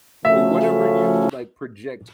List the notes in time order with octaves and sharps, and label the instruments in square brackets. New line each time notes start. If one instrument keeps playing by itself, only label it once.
[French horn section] C#3 F3 A3 C#4 F#4 [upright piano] E5